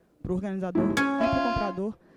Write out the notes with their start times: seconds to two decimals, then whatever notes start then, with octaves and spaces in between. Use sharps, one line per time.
0.75 D#2 G#3 E4
0.97 C#4 G#6
1.21 F4 E5 D#7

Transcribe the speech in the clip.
para o organizador e para o comprador,